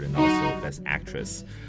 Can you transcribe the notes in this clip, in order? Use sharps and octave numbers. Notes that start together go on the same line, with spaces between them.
B2 F#3 D#4 F#4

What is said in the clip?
Award and also Best Actress.